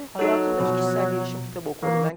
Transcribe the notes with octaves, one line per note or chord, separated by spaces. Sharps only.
F#3 D#4 A4
B2 F3
E3 A#3